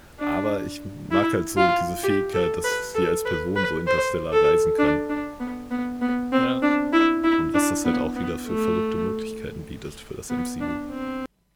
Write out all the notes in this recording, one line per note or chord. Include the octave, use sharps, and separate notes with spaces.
D4
E4
F4
G4
A4
B4
A4
B4
B4
C5
A4
D4
D4
B3
B3
B3
C4
D4
E4
E4
D4
B3
B3
A3
B3
D4
C4